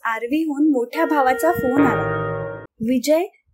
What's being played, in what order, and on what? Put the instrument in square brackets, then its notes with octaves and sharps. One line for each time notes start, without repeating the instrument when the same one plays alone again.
[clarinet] A#4
[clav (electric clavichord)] A1 D#3